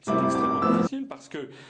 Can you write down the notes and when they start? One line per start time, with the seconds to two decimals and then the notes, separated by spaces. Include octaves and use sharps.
0.07 C3 G3 C4 E4 D6
0.35 D6
0.62 A2 F3 B3 E6